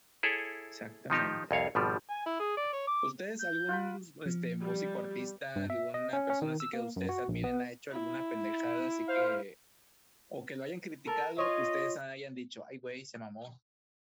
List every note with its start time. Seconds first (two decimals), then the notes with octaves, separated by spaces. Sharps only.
0.23 E4 G#4 A4 C#5 E5
1.10 D#3 F3 D#4 G4
1.51 C2 F2 C#5 F5
1.75 G#1 B2 F3 G3
2.10 G#5
2.26 E4
2.40 G#4
2.57 D5
2.73 C#5
2.87 D6
3.39 G6
3.68 F4 F#5 B5
4.26 F3
4.61 G3
5.56 G2
5.70 E5
5.94 D#5
6.13 C#4
6.30 C#4
6.42 D#3
6.60 E6
6.73 A#3
6.96 F#2
7.09 F#4
7.28 A#1
7.44 B3
7.92 E4
9.07 C5 F5
11.07 A4 A#4
11.38 F4 C#5 D#5